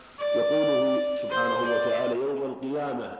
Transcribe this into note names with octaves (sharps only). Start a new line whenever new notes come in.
D5
C5
D5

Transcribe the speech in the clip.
يقوله سبحانه وتعالى يوم القيامة